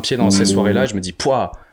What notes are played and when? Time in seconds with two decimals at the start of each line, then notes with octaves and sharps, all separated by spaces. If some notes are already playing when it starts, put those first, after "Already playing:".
0.21 G2
0.48 G3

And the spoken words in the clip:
pied dans ces soirées-là, et je me dis, pouah,